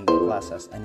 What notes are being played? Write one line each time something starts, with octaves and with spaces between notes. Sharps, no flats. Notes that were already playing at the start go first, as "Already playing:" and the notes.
E2 C5
F2